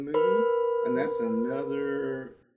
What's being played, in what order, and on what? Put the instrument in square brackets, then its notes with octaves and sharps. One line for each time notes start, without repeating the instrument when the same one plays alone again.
[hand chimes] A#4 B4 B5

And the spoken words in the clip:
movie, and that's another